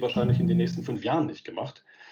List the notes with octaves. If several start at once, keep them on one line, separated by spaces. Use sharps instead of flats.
G#3
C#3
B2
F3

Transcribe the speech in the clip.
wahrscheinlich in den nächsten fünf Jahren nicht gemacht.